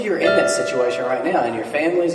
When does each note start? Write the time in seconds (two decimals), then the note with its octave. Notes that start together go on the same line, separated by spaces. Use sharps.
0.23 D5 E5 F6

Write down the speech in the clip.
you are in that situation right now in your families